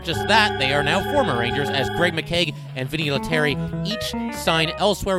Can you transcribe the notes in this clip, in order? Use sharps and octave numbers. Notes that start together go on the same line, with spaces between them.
G#2 G4 F#5 G#5 G#6
A3
B3
E3
E3
D#5
A#3
D4
E5
D#5